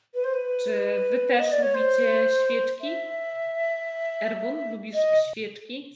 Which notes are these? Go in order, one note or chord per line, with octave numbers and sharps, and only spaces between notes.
B4
C5
B4
D#5
D5
C#5
C5
E5
D#5